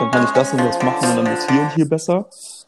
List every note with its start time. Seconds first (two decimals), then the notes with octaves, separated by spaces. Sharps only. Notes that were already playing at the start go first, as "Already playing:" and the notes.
Already playing: C#4 C#6
0.13 G#3
0.35 C#4
0.58 F3
0.80 D3
1.03 F3
1.26 D3
1.48 D3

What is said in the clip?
dann kann ich das und das machen und dann wird es hier und hier besser.